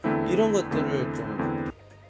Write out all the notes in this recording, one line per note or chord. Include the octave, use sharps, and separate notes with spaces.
E2 D3 A3 C4 E4
E2 D3 A3 C4 E4
E2 D3 A3 C4 E4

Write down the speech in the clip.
이런 것들을 좀